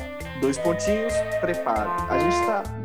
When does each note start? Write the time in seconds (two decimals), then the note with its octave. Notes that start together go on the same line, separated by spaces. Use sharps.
0.56 D#5
1.84 F3
2.11 F4 D#5
2.41 D5